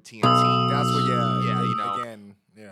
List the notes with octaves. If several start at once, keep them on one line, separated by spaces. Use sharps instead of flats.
B1 D#6 E6